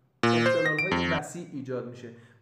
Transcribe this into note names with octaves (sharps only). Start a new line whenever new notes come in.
A#2
C5
A#6
D7
F2